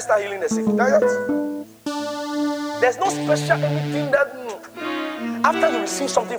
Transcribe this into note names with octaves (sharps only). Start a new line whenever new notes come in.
A3
G#3
B4
D4
D4
D3
C#4 D#4 F4
A#3
E4 G4 F#5
F#3